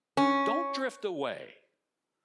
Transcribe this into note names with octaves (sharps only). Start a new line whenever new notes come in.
C#4